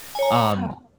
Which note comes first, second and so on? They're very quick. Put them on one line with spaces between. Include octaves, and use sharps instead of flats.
G#5 C#5 A#5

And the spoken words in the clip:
Um,